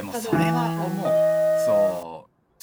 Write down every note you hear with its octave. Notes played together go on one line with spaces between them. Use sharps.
E3
D#5